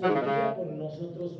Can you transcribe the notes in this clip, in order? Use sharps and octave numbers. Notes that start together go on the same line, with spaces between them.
F#3
G#2
C#3
B2
C#3